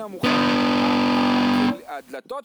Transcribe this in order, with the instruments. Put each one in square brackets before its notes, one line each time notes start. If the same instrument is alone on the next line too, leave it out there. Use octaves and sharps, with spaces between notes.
[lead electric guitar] B3 D4